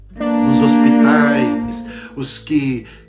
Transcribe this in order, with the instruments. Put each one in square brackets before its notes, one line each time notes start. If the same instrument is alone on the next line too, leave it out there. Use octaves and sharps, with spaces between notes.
[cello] A#3 [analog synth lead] D4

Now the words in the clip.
nos hospitais, os que